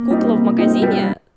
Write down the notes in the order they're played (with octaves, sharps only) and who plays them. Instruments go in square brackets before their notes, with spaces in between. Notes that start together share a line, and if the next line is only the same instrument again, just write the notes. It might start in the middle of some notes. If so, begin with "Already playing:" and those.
Already playing: [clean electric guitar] A#3
[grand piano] G3 C4 D#4
C3
G3 C4 D#4
[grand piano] G3 [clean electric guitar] C4
[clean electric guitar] D4